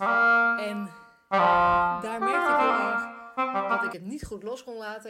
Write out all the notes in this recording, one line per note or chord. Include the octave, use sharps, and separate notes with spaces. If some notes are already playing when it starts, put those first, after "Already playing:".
G3
A#3
G3
F3
G4
F4
D4
C4
A#3
C4
G3
A#3